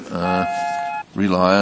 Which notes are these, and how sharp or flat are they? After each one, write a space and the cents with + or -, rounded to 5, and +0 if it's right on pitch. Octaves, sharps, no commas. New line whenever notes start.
F5 +0 G#5 +35